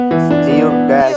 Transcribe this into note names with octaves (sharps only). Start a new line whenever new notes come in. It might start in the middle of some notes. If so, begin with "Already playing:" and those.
Already playing: B3
E3
D4
B3
B3